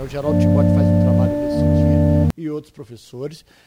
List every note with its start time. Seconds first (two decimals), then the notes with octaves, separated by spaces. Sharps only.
0.25 G2 F3 A#3 D4 D5
1.51 F2 D#3 A#3